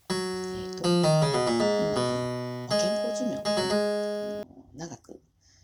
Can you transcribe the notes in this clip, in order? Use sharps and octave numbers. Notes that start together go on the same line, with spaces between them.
F#3
F3
D#3
C#3
B2
A#2
G#2
B2
G#3
G#3
F#3
G#3